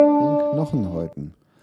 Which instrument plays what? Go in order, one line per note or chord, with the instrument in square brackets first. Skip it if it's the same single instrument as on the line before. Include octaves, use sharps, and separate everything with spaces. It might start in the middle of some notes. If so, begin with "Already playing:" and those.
Already playing: [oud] D4